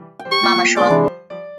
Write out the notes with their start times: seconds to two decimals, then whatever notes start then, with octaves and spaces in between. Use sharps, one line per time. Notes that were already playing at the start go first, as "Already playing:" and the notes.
0.19 G5
0.32 G4 C#6
0.43 A#3 B3 F4
0.77 G#3 D4 D5
0.90 C3 E3 D4 E4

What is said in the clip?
妈妈说。